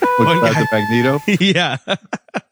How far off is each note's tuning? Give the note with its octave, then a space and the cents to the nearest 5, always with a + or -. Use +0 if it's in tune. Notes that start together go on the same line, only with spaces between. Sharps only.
B4 +0
A5 -20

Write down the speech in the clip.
With one Bad guy, the Magneto. yeah,